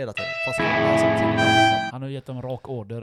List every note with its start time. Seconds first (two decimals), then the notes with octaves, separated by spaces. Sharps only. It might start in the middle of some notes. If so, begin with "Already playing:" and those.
0.18 E5
0.60 F2 A2 E4 G#4
1.38 G5